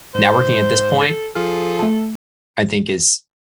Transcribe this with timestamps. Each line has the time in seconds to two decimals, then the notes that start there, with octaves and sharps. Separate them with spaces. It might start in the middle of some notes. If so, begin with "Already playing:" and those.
0.15 G#2 C5
1.01 A4 G6 A6
1.35 F3 F4 G#4 A4 F6
1.79 A3 A5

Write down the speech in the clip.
networking at this point, I think is